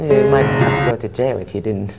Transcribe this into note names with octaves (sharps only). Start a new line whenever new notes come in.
G#3
F1
C#2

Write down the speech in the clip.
yeah, this. You might have to go to jail if you didn't.